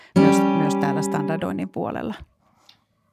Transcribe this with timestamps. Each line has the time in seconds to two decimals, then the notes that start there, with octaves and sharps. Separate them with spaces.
0.16 G3 C#4 G4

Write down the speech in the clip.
myös, myös täällä standardoinnin puolella.